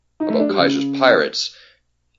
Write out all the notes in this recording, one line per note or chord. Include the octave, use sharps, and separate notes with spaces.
D#4
A3
D4
G3
C#3